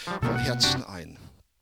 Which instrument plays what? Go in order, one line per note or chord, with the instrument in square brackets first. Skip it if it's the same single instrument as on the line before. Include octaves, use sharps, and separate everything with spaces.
[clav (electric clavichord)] F3 G3
[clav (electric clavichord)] C2 D#3 A4 [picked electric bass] B2 A#3 B3
[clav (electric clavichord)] F#5
[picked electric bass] F#1 C3 [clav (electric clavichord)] D4 F#4 G4